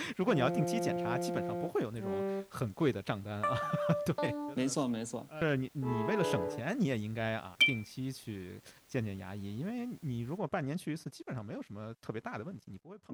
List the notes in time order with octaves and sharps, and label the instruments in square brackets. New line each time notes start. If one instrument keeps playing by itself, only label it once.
[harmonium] F3
G3
[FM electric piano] D5
D4
[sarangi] A3 [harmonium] E4 [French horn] G#4
[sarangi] D3 [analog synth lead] B4
[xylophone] D7 G7